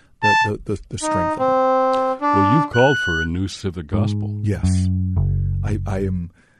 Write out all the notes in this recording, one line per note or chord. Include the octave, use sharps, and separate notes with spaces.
A5
D#4
C4
D4
F#6
G#2
F#2
F#1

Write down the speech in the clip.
the, the, the, the strength of it. Well, you've called for a new civic gospel. Yes. I, I am